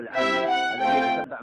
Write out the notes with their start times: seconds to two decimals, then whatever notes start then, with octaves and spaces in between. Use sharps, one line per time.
0.15 C4 E4 G4 E5
0.48 F#5
0.80 A3 C4 F4 G5